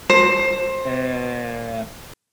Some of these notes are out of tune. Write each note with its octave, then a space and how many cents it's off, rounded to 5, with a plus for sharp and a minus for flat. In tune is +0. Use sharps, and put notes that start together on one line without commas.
C5 +20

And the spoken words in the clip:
é,